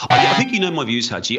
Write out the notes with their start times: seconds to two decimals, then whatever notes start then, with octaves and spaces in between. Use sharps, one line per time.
0.10 B2 F#5
0.18 C#3 G5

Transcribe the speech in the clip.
I, I think you know my views, Hutchy.